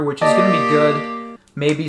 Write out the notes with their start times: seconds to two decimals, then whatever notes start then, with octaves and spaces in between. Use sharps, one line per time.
0.21 A#3 G4 D5 D#5 A5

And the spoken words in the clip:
which is gonna be good. Maybe